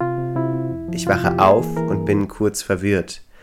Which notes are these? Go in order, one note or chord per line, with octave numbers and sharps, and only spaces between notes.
C3 F4
C3
C3 E4
C4
F2
F3
C3 F4
F2 G4
A#3 G#4
E3
E3 A#4
G2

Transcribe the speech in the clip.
Ich wache auf und bin kurz verwirrt,